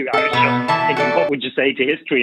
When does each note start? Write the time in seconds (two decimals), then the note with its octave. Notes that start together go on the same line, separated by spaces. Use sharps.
0.13 A4 D#5
0.33 B2 B3
0.68 E3 E5 A5
0.97 F#4 A4 D5